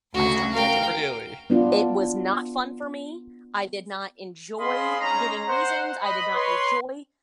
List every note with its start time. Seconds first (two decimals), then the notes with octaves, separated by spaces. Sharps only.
0.14 D2 C#3 F#4
0.52 A#4 F5 G5
1.50 B3 D4 F4
4.59 C4 G#4 D#5 F5 B5 C6
5.01 G#3 C#4 D#4 A#5
5.49 C5 F#5
6.03 D#5 B5
6.34 B4 C#5 C6